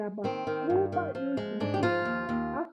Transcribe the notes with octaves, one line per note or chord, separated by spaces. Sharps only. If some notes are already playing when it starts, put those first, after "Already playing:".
D#3 C4
D#3
G2
D#3
F3
G#3
G#2 D4
G4
F3 F4
D#2
D#2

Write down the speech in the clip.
a macumba e o espiritismo? A